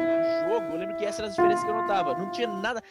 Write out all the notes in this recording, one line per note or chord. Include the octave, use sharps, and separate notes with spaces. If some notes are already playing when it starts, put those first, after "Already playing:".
Already playing: E4
F4